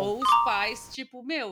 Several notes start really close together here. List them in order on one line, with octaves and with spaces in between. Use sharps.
D#6 C6 D6 A#5